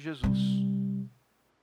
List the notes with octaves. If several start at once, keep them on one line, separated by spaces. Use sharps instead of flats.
C3 G3